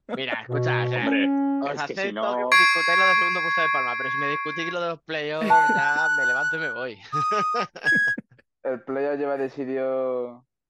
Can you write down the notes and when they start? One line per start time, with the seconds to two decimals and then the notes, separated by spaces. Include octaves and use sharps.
0.49 B2
1.03 C#4
2.52 C#6 G#6 C7 D7
5.50 A5 F#6
7.13 D#6
7.86 G#6